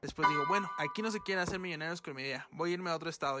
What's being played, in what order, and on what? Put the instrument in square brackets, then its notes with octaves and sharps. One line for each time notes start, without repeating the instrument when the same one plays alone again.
[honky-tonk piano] B5 D6 F#6 C7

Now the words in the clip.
Después dijo, bueno, aquí no se quieren hacer millonarios con mi idea. Voy a irme a otro estado.